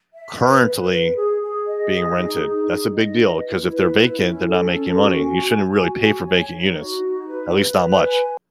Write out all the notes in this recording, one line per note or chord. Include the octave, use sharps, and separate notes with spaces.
E5
B4
B4
B4
G#4
G#4
D#5
G#4
D#4
G#4
D#4
D#5
B4
E4
B4
E4
C#4
A4
C#4
F#4
G#5
G#5
F#4
G#5
C#5
D#4
F#4
D#4
B4
B4
B4
G#5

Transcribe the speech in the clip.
currently being rented. That's a big deal because if they're vacant, they're not making money. You shouldn't really pay for vacant units, at least not much.